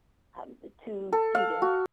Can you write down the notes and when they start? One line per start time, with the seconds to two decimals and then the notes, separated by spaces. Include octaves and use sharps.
1.12 A4
1.35 F5
1.62 F#4